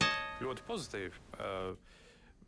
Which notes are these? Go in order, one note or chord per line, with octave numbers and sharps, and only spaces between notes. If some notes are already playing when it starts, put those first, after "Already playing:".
C#5 D#5 A5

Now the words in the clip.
Ļoti pozitīvi. Uh,